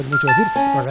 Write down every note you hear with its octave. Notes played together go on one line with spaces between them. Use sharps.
F6
A5 A6
C#4